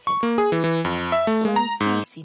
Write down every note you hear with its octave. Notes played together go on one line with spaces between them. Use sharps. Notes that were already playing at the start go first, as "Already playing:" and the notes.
C#6
A#3
G#4
E3
E3
F2
E5
A3
G#3
A#5
G#2